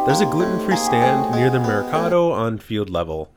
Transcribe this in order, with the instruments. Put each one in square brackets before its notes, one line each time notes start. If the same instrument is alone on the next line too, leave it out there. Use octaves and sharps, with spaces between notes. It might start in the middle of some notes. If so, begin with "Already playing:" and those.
Already playing: [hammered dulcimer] C4 D#4 F4 G4
[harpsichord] A#3
A2
[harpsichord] A#3 [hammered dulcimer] G#4
[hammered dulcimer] G4
[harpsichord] A2 [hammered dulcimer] G#4
[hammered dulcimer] F#4
[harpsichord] G#3
B3
A2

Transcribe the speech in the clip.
There's a gluten free stand near the Mercado on field level.